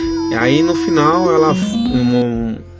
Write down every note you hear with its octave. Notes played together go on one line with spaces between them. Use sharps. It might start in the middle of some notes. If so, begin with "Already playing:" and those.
Already playing: E4
E4
E4
F#4
E4
F#3
G#3
A#3
B3